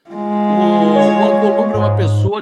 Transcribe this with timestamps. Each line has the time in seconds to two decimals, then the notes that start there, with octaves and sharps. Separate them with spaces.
0.10 G#3 F4
0.95 C#5
1.74 G#2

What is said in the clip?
O, o Alcolumbre é uma pessoa